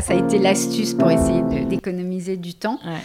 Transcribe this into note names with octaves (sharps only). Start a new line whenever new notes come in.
C#3 F3 A#3 F4
C3 E3 A3